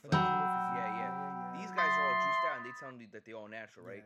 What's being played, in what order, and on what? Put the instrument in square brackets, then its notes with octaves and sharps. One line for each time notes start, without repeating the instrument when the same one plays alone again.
[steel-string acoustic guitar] F#3 [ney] G5 [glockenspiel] B5 E6 G6
[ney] E5 [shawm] C6 [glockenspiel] D#6 A6 B6